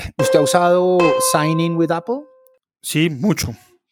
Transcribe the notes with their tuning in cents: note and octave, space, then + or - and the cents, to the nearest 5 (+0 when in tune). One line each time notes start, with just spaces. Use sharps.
C5 +10
C5 -15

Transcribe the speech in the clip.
¿usted ha usado Sign In with Apple? Sí, mucho.